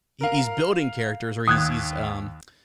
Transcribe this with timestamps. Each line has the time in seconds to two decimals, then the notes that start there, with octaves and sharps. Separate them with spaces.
0.21 A#4 F5
1.48 D#2 D#6 F#6 G#6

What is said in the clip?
he, he's building characters or he's he's um,